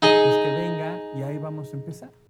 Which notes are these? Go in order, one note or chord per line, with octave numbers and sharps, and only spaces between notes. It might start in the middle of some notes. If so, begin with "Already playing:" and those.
D#4 G#4 D#5